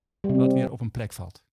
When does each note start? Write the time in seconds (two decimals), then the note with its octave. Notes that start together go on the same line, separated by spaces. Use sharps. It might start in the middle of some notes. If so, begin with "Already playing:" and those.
0.24 G3
0.29 C3
0.35 C4